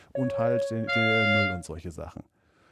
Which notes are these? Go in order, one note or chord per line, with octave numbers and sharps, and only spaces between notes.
C#5
F5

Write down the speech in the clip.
und halt den, den Müll und solche Sachen.